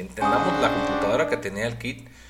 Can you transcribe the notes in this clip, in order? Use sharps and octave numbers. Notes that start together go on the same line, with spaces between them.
C#3 D4 F#4 G4 C5 G#5 D#6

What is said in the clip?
entendamos la computadora que tenía el kit,